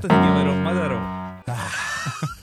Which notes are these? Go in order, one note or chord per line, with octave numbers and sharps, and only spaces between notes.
F#2